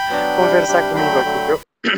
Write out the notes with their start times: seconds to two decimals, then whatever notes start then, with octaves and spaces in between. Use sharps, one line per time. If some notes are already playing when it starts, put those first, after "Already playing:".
Already playing: G5 B5
0.10 F#3 B3 D4
0.38 C3 G3 D4
0.67 C3 G3 D4
0.96 D3 F#3 A3 G5 B5
1.24 D3 F#3 A3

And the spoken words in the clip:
conversar comigo aqui, viu?